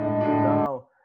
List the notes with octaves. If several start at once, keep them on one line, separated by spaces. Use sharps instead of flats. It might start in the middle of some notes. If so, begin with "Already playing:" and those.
Already playing: A2 G#3 D4
A2 G#3 D4